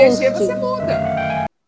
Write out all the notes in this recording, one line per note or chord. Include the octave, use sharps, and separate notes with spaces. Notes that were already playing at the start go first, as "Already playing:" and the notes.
Already playing: B1 A#2 G3 B3 D#5
G1 F#2 D#3 F#3 A3 E5
F5
F#5
G5
G#5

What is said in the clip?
energia você muda